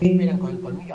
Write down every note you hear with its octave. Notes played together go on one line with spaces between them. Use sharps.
F3 F#3